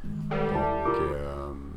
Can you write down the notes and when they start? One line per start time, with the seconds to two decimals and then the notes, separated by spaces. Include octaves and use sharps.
0.04 D#3 G#3
0.31 G3 A4 B4 F#5
0.55 D2 E4 A5
0.85 A#2 E4 F4 A#4 D6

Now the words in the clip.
Och